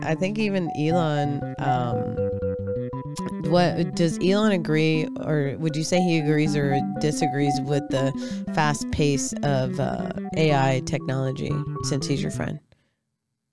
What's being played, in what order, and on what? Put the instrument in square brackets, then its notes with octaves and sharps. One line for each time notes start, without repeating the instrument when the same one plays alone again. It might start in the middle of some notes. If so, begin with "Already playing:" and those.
Already playing: [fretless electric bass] D3 [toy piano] C6
[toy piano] A5
A5
F#5
[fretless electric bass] C3 [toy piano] F#5
[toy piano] F#5
[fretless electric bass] B2
[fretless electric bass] C3 [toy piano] C5
[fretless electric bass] D3
[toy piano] F#5
[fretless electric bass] E3
[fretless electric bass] A2 [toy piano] B4
[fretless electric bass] A2
[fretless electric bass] G2 [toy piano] B4
[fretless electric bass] G2
[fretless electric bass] F#2 [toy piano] B4
[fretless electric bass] G2
[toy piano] B4
[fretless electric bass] B2
[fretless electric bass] C3 [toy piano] B5
[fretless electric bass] D3
[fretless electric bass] F#3 [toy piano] B5
[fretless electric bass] G3
[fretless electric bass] F#3 [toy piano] B4
[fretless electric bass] D3
[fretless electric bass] E3 [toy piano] F#5
[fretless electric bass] F#3
[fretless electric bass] G3 [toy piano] F#4
[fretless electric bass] A3
[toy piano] F#4
[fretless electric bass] B3
[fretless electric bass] A3 [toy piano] B5
[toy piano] B5
[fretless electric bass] C4 [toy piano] B5
[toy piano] C5
C5
C5
F#5
D4
[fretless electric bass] G3 [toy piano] D4
[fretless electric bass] F#3
[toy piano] F#5
[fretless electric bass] G3
[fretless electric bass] A3 [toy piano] C5
[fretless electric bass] C4
[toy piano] F#5
[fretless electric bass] D4 [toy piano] F#5
[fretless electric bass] C4
[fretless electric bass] D4 [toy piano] C5
[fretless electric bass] D4
[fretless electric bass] C4 [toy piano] F#4
[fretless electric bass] B3
[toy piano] C5
[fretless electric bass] G3
[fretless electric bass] G3 [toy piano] E5
[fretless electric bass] A3
[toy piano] F#4
[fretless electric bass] B3
[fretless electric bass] C4 [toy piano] C5
[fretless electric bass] C4
[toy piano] E5
[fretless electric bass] A3
[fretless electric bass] G3 [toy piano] C5
[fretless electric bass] F#3
[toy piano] F#4
[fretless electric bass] F#3
G3
[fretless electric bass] F#3 [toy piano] G4
[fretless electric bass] G3
[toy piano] F#5
[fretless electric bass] F#3
[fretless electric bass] E3 [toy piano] G4
[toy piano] E4
G4
G4
[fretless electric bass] D3 [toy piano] G4
[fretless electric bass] D3
[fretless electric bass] B2 [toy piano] G4
[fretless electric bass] C3
[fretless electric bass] E3 [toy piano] A4
[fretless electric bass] G3
[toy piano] E5
[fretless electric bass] B2